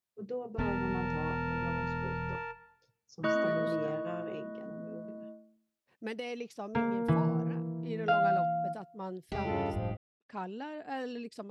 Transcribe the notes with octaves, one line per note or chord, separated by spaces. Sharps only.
E1 B3 A#4 A5
A3 E4 D#5 C#6 F#6
A#3
E3
F5
E2 C3 G#3 G4
G2 C#3 F4 A4
F1 A2 F3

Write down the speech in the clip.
Och då behöver man ta hormonsprutor som stimulerar ja, äggen mogna. Men det är liksom ingen fara i det långa loppet att man framkallar eller liksom